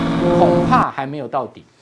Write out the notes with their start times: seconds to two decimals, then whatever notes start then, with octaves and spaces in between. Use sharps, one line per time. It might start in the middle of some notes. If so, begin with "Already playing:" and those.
Already playing: E3 A#3 C#4
0.20 F3